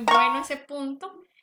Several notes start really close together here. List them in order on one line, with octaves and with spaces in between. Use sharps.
A#5 C#6 F5